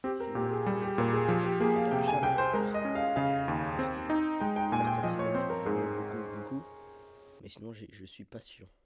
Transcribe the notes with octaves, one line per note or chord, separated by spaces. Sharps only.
C4 G4
A#4
A#2 G4
G#4
G3 G#4
G4
A#2 A#4
G#4
F3 G4
G4
A#3 G#4
F5
C3 G5
G#5
C2 G5
C5
G#3 A#4
D#5
C#4
F5
C#3 F5
D#2
C4
D#4
G#3 G5
G5
A#2 G#5
G5
F3 D#5
C#5
C4 C5
A#4
G#2 G#4